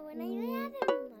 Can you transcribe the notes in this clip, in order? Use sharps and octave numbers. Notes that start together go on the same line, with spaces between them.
A#3
C5
B4 C#5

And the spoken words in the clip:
buena idea de Mama